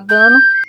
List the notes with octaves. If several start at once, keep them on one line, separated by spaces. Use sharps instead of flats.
G6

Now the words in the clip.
dano.